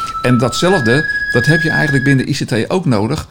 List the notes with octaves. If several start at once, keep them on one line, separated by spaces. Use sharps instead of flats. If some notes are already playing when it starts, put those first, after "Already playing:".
Already playing: E6
G#6